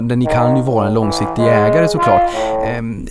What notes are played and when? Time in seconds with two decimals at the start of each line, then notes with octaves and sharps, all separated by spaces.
0.25 D#3
0.68 A2
0.99 E3
1.37 G#3
1.98 F4
2.33 A2